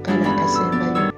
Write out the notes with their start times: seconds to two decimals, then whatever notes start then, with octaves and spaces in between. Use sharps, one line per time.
0.07 G3 G#3 D4 E4 F4
0.24 E2 G2 E3 C#4 B5
0.52 B2 E6
0.72 B3 D5
0.95 D#3 G3 D#4 C#5 E6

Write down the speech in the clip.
kale akasembayo